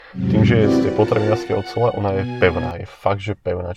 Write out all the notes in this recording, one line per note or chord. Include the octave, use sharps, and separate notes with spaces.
E2 G#2 C3 F#3
C4 E4 F#4 G4 B4 D5
F4 A#4 F#5 A5
F#5
B2 G#5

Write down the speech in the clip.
tým, že je z tej potravinárskej ocele, ona je pevná, je fakt, že pevná.